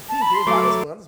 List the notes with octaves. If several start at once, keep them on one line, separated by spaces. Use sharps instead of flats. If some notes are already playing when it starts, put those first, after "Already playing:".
A5
B5
C6
F#3 A3 D6